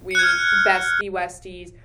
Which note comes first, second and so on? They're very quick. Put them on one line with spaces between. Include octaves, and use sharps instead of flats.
C#7 F#6 G#6 F6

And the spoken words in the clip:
We bestie westies.